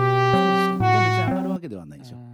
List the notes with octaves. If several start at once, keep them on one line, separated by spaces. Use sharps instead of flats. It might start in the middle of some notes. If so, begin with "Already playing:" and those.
Already playing: B2 G4
F#3 C4
A2 F#4
F#3 C4